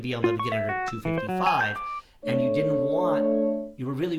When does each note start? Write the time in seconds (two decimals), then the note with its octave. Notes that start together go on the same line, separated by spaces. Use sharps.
0.24 F4
0.39 C#6
0.52 E5
0.69 F#4
0.88 E6
1.05 E3
1.18 C5
1.29 F#3
1.46 G#5
1.61 G6
1.76 D6
2.25 A3 D4 C#5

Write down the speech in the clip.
be able to get under 255. And you didn't want, you were really